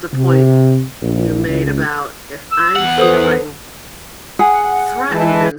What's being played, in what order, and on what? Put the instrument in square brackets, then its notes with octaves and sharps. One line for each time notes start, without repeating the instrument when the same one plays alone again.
[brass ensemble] C3
A#1
C#2
[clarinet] E6
[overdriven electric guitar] E2 F#5
[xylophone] A4 C5 D#6 [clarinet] B4
[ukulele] G#4 [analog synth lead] F#5
[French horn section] E3 G#3 [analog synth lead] A5